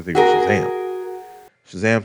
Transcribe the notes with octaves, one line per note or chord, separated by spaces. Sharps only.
F#4 G#4 A#4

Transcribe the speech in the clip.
thing with Shazam, Shazam